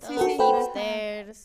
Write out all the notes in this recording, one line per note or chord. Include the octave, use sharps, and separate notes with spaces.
F#4 A4 A#4
A4 B4 C5 F#5 G5 B5